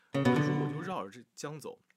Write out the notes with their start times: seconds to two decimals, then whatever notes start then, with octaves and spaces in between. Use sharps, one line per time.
0.14 C#3
0.25 B2
0.36 D3